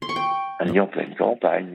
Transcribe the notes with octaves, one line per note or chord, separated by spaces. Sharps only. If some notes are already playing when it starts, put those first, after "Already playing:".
C6
C#6
G5